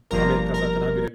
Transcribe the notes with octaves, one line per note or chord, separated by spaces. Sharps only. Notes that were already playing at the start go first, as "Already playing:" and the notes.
G1 G2 F3 A#3 A#4 A#5
A#4 A#5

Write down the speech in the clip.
Amerika zaten habire